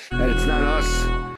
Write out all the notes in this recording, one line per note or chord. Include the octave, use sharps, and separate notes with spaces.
E1 F#4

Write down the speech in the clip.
that it's not us